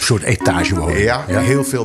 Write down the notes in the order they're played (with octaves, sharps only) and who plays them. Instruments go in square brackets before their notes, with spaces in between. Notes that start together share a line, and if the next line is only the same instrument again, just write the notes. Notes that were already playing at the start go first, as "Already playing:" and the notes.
[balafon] C#4 [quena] F#4
[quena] D#4
E4
A4
C5
D#5
[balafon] C4 [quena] C#5
[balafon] C#4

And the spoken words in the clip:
soort etagewoning. Ja, heel veel